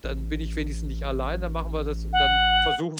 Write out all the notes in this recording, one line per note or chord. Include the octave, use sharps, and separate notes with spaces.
A1
F#5